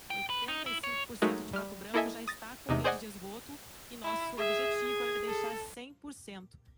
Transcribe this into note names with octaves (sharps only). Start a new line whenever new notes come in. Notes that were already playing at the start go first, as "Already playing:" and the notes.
G5
B4
D#4
E4
C#5
F#3 G#3 A3 D#4 F#4 A#4
G3 F6
A#3 E4 A4 D#5 E5 G#5
D#6 A6 A#6
E2 C3 D#4
G#4 C5 D5 D#5 F#5 G#5
E4
G#4 E5
G#6
A4